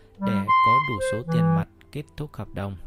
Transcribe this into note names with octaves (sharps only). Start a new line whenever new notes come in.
G3
C6
C6
C5
E3